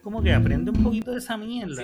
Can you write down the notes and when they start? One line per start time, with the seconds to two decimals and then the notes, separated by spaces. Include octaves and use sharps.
0.18 D#2
0.29 A2 F3
0.46 B3
0.75 G#3 A3